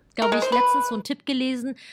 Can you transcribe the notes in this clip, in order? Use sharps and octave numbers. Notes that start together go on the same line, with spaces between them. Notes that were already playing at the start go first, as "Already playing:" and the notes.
A#4
G#3
C5
B4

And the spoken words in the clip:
glaube ich, letztens so einen Tipp gelesen,